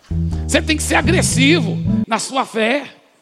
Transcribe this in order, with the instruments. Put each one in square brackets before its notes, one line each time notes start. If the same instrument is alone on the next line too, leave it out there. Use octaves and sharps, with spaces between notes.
[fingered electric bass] E2
D#2
D#2 C3 F#3 G#3
A2 D#3 E3
A2 G3 A3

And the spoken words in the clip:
Você tem que ser agressivo na sua fé.